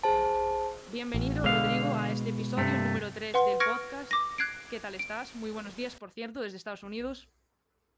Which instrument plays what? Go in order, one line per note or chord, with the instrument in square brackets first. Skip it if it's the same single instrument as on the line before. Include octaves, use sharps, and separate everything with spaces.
[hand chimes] G#4 C5 A5
[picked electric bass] A1
[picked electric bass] B2 G#3 [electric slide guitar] D3 F5
[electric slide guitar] G2 C3 A3
[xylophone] B4 F#5 C6
C#6 F6 G#6 A#6 C#7 D7
D6 A#6
F#6 G#6 C7 D7
D7